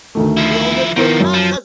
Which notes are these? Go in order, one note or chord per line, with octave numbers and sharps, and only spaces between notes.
D2 D#3 A3
F3 E4
D#3 F3 B3 E4 A#4
F#2
F3